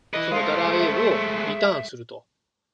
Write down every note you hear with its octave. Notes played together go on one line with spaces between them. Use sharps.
E4 B4 D#5
G#3 A3 C5 F5
E5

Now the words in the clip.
そのダラー a をリターンすると。